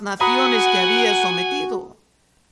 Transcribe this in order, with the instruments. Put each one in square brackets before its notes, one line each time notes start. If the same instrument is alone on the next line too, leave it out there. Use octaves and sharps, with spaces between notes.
[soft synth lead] F#4 [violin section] F#5 [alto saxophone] G#5 [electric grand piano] A#5 B5 D#6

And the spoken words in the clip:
naciones que había sometido,